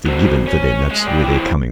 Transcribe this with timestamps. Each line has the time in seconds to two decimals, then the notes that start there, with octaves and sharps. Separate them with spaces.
0.06 F#3 C4
0.47 C#4
0.91 G#3
1.07 D4 G4
1.24 E3 C4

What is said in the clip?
the given for them. That's where they're coming